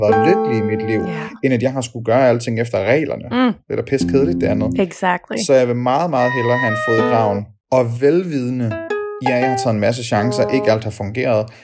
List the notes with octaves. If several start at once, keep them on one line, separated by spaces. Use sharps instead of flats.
A3 G5
F#1 F2 F3 C4
B5 A#6
D#5
B3 A4
E4
G#4
G#5
G4
G#3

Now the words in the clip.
været lykkelig i mit liv, yeah. end at jeg har skulle gøre alting efter reglerne. Mm. Det er da pisse kedeligt, det andet. Exactly. Så jeg vil meget, meget hellere have en fod i graven, og velvidende, ja, jeg har taget en masse chancer, ikke alt har fungeret,